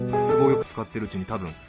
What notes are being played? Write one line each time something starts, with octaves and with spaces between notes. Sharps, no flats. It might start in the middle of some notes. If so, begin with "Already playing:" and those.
Already playing: B2 G3
G#4
A4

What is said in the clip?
都合よく使ってるうちに多分